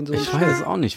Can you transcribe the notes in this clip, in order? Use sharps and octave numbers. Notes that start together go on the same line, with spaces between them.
G#4
F#4
F4